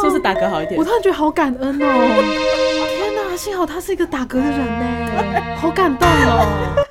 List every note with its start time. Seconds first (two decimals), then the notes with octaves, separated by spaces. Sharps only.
0.04 F#4
0.36 E5
0.60 D#5
1.79 D#4 C5
4.37 E2 A#3
6.02 G1 E2 D3 B3 A#4 A5